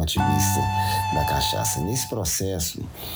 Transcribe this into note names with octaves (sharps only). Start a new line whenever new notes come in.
G2 F#5 A5